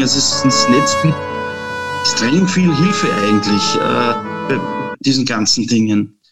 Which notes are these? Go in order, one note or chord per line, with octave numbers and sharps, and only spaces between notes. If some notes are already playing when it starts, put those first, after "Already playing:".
Already playing: D3 F#3 A3
F#2
D3 C#5
A3
F#3
F#2
D3 B4
A3
F#3
F#2
D3
A3
F#3
F#2
E3 G#4
D4
A3
G#2
E3 A4
D4
A3
G#2
E3 B4
D4
A3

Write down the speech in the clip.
Also das Netz bietet extrem viel Hilfe eigentlich äh, bei, bei, diesen ganzen Dingen.